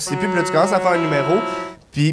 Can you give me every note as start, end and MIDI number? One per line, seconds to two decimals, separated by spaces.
0.07 0.90 54
0.94 1.68 53
0.94 1.68 54
0.94 1.68 64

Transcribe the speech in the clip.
tu sais plus, puis là, tu commences à faire un numéro. Puis